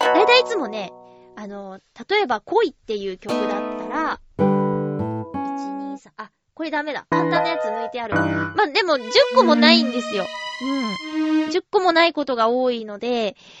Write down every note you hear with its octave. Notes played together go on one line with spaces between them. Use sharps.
B2 F#3 B5
A3 B3 D#4 E5
D3 G3 B4 G5
A2
C#4
E3 D4 B4 B5 C6 A#6
B4 D#5 F5 A5
G2 E3 D#4 F#6
B4
A#3
D#5
B5
C6
D#4